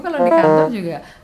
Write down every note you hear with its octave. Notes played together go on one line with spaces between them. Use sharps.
F3
E4
D#3